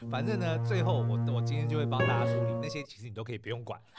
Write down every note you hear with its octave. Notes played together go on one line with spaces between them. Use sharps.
A#2
C#5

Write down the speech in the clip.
反正呢，最后我我今天就会帮大家梳理那些，其实你都可以不用管，